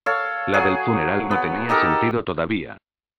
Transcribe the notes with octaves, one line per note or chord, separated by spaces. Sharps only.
A4 C#5 F5
F#3 G#4
B3
D#4 G4 A4 A#4